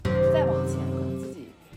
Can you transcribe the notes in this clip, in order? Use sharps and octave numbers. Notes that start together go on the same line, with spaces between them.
F#2 C3 D#3